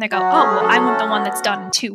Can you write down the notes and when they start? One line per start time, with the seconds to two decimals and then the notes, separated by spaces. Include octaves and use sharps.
0.11 F#3 F#4
0.36 A3 C#4 G#4
0.52 B4
0.60 F#3 A4
0.85 A3 C#4
1.09 B3 F#4
1.33 F#4